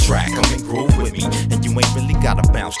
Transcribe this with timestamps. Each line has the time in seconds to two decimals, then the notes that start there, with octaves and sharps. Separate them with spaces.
0.07 A#1
0.27 D4
1.18 A1